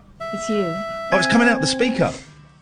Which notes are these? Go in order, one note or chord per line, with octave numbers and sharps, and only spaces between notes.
E5
C4 G#5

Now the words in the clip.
It's you. oh, it's coming out the speaker.